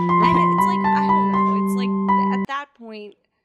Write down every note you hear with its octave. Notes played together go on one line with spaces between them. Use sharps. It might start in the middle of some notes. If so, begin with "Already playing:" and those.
Already playing: F3 B5
C6
B5
C6
G3 B5
A5
B5
C6
B5